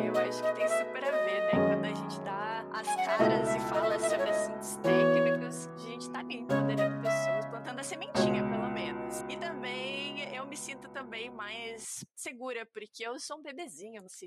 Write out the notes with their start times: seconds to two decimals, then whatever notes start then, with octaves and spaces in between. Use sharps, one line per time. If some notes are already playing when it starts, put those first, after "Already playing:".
Already playing: B2 A3 D#4 G#4 B4
0.14 D#5
0.42 D#5
0.59 D#5
0.69 E5
1.05 C#5
1.12 D#5
1.53 F#2 D#3 G#3 C#4 G#4
2.87 G#5
2.97 F#5
3.08 E5
3.18 C#2 B2 A3 E4 A4 D#5
3.46 E5
3.74 D#5
3.81 E5
3.90 D#5
4.02 E5
4.09 D#5
4.18 C#5
4.27 D#5
4.84 E3 B3 F#4 C#5
6.49 C#3 G#3 C#4 C#5
6.77 D#5
7.05 E5
8.15 C#2 B2 G#3 C#5